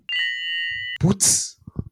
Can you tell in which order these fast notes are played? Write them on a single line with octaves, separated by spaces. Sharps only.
F7 B6 F#7 A#6